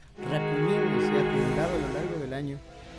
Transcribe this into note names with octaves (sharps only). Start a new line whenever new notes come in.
D#3 G#3 F#4 G#4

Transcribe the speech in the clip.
racumín, o sea, acumulado a lo largo del año.